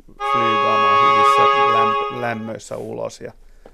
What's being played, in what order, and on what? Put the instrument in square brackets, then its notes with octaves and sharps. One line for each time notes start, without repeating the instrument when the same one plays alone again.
[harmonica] G#4 C#5